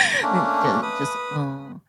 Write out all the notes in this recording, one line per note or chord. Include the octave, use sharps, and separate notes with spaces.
A3 A#3 C#4 D4
B4 D#6